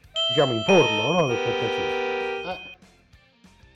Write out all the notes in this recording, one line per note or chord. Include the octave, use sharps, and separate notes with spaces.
E5 G7
A4 D#5 A#5 D#7
B3 G4 A#4